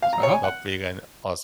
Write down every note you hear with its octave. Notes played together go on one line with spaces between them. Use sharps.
F5
A#5
C#5
G#5
F#5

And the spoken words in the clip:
Aha. a nap végén az